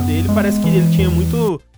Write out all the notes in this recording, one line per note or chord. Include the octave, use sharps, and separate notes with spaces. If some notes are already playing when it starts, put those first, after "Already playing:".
Already playing: F#2 B3
G#3
E3
E2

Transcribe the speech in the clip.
dele parece que ele tinha muito,